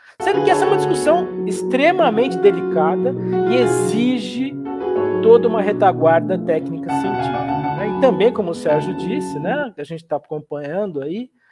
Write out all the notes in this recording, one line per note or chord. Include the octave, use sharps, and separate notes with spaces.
F4 F#4 A4
D3 G#4 B4
D3 A4 C#5
D2 F#4 A4
D2
B3
F#3
F#3
F#3
F#3
B3
D3
F3 F4 G#4
C#3 F#4
F3 F#4
C#4 F4
F#3
F#3
F#3
B2
F#3
G#3 F#4
B2 F4
D4 F4 G#4
F#3
D3
B3
B3
C#3
C#3
C#4 F#4 A4
F#4 G#4 B4
G#2 A4 C#5
F#3
F#3
F#3
D4
B2
B2
D3
A3
F3
C#4
C#3
C#3
C#2 F#5 A5
B2 F#5 A5
F#5
C#2 F5 G#5
C#3 D5 F#5
D2 F#5 A5
D2 F#5 A5
F#3 G#5 B5
F#2
B3
G#3
G#3
B3
D2 F#5 A5
C#4
F#3
C#3
D2
F3